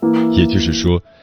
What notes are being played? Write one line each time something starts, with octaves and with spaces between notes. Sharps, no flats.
E3 A#3 E4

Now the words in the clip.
也就是说，